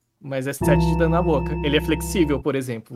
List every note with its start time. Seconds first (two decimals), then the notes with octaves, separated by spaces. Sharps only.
0.61 C2 E3 F4 A5 A#5 E7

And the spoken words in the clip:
Mas é 7 de dano na boca. Ele é flexível, por exemplo.